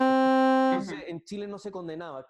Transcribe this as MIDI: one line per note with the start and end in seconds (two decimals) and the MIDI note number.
0.01 0.78 60